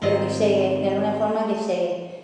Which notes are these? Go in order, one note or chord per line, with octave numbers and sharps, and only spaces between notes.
G#2 D#3 C4 F4 D#5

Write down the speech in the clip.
pero que llegue, de alguna forma que llegue.